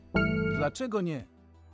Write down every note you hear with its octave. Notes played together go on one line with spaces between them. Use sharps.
G1 E3 G3 A3 F6 C#7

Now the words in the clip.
Dlaczego nie?